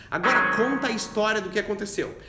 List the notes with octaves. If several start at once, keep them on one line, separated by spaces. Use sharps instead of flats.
D#3 F#3 G#3 A3 C4 C#4